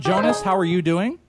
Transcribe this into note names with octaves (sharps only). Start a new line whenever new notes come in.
G4
E5
C5
D#4
G#4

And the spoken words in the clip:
Jonas, how are you doing?